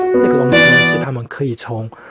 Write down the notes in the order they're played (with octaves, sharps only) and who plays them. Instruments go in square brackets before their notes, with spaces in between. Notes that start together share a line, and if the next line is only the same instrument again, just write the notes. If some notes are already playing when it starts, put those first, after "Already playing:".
Already playing: [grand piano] F#4
B3
[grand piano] E3 [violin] D5